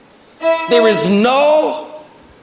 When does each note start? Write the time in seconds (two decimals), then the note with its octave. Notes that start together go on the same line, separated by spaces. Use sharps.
0.41 E4 E5
0.69 E4 E5